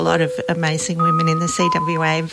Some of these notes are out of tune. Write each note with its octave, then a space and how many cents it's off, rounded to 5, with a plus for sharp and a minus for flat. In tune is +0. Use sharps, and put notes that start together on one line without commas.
B4 +30
D#6 +10
B5 +40